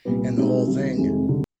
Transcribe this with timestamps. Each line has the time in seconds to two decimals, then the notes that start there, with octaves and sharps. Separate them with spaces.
0.05 C2 A#2 G3 B3
0.36 B2 G#3 C4 D#4 G4
0.67 C2 C3 D#3 G3
0.98 F2 C3 D#3 G#3
1.29 D3 G3